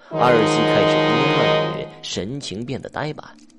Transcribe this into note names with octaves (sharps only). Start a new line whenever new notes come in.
D#3 F3 F#3 G#3 D#4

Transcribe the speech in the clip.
二西开始胡言乱语，神情变得呆板，